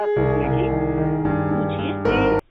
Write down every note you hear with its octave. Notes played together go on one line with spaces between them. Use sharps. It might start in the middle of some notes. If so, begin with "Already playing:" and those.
Already playing: G#4
C2
C2
D#3
D#3
G2
G2
G2
G#1 A#4